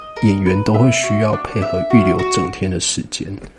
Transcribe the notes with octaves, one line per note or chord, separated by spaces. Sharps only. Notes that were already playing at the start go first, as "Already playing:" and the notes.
Already playing: D#5
A#4
B4
E5
F#4
D4
E5
F#4
F#4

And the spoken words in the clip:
演员都会需要配合预留整天的时间。